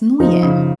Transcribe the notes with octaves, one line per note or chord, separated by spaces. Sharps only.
F3 D#4
C#3